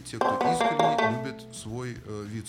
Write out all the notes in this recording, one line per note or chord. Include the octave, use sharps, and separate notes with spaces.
C4
B3
A#3
A#3
A3